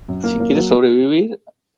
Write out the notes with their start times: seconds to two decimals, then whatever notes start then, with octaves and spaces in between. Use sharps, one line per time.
0.08 F#2
0.24 A#3
0.40 A#3
0.55 F#3